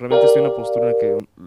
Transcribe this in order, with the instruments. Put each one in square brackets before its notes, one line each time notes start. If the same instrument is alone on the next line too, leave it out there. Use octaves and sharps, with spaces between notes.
[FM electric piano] G4 A#4 D5 F5